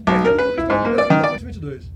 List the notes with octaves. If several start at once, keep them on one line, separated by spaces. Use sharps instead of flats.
B1
A#4
B4
E4
G#2
A#3
D5
D#3
D5